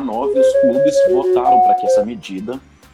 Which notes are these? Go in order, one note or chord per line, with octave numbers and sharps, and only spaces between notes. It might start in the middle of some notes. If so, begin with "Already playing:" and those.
G#4
C5
C#5
C#5
C#5
F#4
F#4
F#5
C5